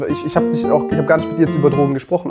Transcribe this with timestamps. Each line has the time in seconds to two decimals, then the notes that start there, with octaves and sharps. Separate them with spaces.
0.09 F4
0.36 A#3
0.64 G4
0.91 A3
1.18 E4
1.46 F3
1.73 F4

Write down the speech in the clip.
Ich, ich habe dich auch, ich habe gar nicht mit dir jetzt über Drogen gesprochen,